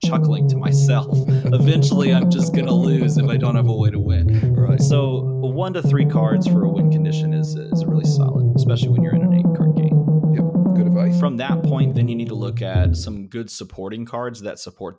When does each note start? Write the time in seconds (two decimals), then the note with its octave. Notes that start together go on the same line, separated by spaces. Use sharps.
0.03 E3
0.15 D#3
0.27 D3
0.39 C#3
0.50 C3
0.66 C#3
1.12 C3
1.28 C3
1.45 B2
1.60 C#3
1.75 C#3
1.92 F#3
2.06 F3
2.22 F3
2.39 E3
2.54 E3
2.70 F3
2.85 D#3
3.01 D3
3.16 C#3
3.32 C3
3.43 C3
3.54 B2
3.64 A#2
3.79 G#2
3.95 G2
4.06 F2
4.16 E2
4.27 A2
4.43 B2
4.58 B2
4.69 C3
4.80 C#3
4.90 C3
5.84 C#3
6.00 D3
6.15 D#3
6.31 F#3
6.46 F3
6.63 E3
6.79 D#3
7.72 E3
7.88 D#3
8.04 D3
8.14 C#3
8.24 C3
8.35 B2
8.45 A#2
8.56 C3
8.67 A#2
8.82 B2
8.98 E3
9.13 E3
9.23 F#3
9.29 F3
9.45 E3
9.60 D#3
9.77 D#3
9.92 D3
10.08 D#3
10.23 D#3
10.39 E3
10.55 F3
10.66 F#3
10.75 F3
11.49 E3
11.64 D3
11.80 C3
11.96 A#2
12.75 F2
12.85 E2